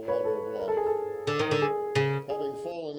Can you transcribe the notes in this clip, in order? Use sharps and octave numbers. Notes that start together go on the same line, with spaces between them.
B4 C#5
A4
A#4
A4
G#4
A4
D3
D#3
D3
G#4
C#3
G#4